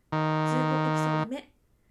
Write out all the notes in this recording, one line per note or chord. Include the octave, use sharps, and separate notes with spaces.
D#3